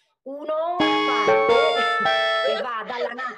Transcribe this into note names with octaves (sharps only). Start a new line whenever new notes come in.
D#4 G#4 G#5 C#6
A4 C#5 G5
A#4 F5
A4
E5 G5